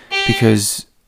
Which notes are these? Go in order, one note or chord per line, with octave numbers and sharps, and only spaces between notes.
G4